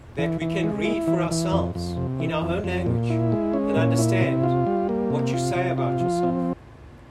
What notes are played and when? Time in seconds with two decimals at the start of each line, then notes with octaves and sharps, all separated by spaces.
0.19 E3
0.41 E3
0.64 G#3
0.85 E4
1.07 E3
1.31 E3
1.52 F2
1.75 F2
1.97 C3
2.20 E3
2.42 F2
2.64 F2
2.86 A#2
3.10 E4
3.32 G#3
3.53 C#4
3.76 A#2
3.99 E4
4.21 C3
4.44 F4
4.67 G3
4.89 A#3
5.10 C3
5.34 F4
5.55 C3
5.78 F4
6.01 F3
6.23 C4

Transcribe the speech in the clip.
that we can read for ourselves in our own language and understand what you say about yourself.